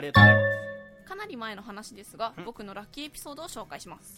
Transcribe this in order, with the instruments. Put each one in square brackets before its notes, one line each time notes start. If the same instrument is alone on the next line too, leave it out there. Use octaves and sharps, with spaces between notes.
[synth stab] G#2 C#5 A6